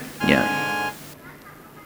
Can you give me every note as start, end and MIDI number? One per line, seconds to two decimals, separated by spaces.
0.20 0.88 44
0.20 0.88 50
0.20 0.88 80
0.20 0.88 84
0.20 0.88 89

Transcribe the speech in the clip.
ya,